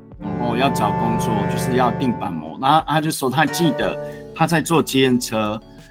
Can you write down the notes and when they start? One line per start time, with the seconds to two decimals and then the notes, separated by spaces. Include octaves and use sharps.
0.20 D#2 B2 D3 F3 G#3 D4
3.47 D3 F#4 A#4
3.65 D5